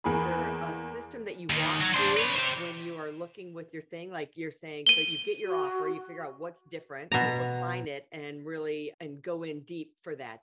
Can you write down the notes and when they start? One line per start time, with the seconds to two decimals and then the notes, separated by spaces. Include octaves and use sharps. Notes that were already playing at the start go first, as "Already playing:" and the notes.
0.04 E2 A#3 G#4 B5
1.50 D#2 D#3
1.81 F#3
1.94 D4 C5
2.17 B4 C#5
2.37 G4 C5
4.86 D#7 G7
5.43 F#4
7.12 B2 A#5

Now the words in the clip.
Is there a system that you walk through when you are looking with your thing? Like you're saying, so you get your offer, you figure out what's different, you mm-hmm. find it and really and go in deep for that.